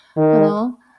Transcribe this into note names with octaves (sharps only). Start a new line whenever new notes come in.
D#3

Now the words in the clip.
可能，